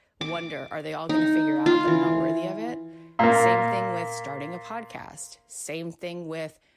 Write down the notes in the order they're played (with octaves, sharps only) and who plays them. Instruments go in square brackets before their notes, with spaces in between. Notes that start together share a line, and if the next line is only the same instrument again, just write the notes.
[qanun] D6
D#4
F4
E3
[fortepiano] A#2 A#3